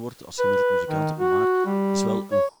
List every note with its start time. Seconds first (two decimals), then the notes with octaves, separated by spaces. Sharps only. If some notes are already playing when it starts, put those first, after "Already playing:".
0.39 B4
0.89 D#3
1.18 F#4
1.65 G3
2.32 C#5